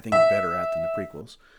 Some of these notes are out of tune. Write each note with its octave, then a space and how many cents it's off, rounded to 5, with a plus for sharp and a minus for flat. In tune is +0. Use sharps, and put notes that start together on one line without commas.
E5 -10